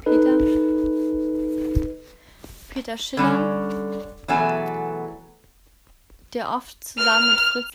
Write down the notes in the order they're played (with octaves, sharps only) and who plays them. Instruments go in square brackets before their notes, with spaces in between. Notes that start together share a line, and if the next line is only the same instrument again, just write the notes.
[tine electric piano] D#4 A4 B4
[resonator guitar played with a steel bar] D3 G3 C#4
E2 B2 F#3 A3 E5 G#5
[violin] F6